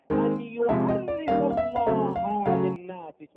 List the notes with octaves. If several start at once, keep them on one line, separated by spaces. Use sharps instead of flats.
D#3 G#3 C4
C3 F3 G#3 E5
D#5
D5
D#3 G3 A#3 C#4 F5
F5
E5
F5
C#3 F#3 A3 C4 E5
F5
C#3 F#3 A3 F5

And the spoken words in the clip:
أن يعرف الله للناس